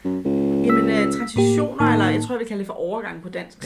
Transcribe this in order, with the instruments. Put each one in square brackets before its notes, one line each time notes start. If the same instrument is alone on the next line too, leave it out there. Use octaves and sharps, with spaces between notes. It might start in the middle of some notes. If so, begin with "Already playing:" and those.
[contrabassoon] F#2
C#2
[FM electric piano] E6 B6
A2 A#3 G4
[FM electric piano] A2 A#3 A5 [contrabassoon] D#3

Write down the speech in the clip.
Jamen, uh, transitioner, eller jeg tror, jeg vil kalde det for overgang på dansk.